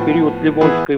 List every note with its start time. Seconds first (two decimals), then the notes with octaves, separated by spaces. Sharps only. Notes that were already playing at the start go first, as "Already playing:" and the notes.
Already playing: A2 F3 B3
0.61 E3 B3 E4 G#4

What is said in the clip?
период Ливонской